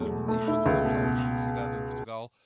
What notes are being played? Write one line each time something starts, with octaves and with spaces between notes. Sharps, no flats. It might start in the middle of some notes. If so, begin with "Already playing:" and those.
Already playing: E2 F#3 A3
B2
A3
E4
C#2
B2
B2